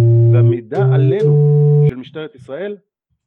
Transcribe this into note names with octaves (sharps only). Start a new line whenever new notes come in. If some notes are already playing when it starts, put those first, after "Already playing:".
Already playing: A#2
C3
D3